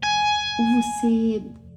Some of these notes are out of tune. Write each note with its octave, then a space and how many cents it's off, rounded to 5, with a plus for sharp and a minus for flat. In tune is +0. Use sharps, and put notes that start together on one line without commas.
G#5 +10